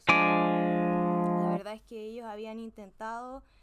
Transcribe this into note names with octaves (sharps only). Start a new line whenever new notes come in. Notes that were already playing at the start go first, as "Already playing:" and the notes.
F3 G#3 D4 G#5 D6